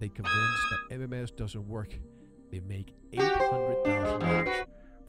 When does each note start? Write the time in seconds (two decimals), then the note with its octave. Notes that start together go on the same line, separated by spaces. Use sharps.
0.25 D#6 E6 G#6
3.17 F#4 G4
3.40 C5
3.85 D4
4.05 G#3
4.20 E2 G#3
4.46 F#4 B4